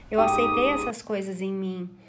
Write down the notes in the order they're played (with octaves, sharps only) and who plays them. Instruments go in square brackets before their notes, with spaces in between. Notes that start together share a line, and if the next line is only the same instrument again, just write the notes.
[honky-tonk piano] G#2 G#3 [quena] G4 [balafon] G5 [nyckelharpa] D#6